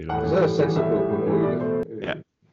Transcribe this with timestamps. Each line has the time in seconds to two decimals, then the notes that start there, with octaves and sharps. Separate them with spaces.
0.09 A2 F#5
0.26 E3 G3
0.43 A2
0.59 E3 G3
0.76 A2 E5
0.93 E3 G3
1.09 A2
1.27 E3 G3
1.43 B2 D5
1.59 A3 C5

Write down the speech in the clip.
eller noget? Så har jeg satset på, på Nordjylland. Øh, ja.